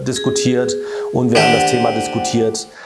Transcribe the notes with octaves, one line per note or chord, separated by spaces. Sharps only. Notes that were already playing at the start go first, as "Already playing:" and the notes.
G#4
D3 G4 C5 F#5 G5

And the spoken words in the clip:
diskutiert und wir haben das Thema diskutiert,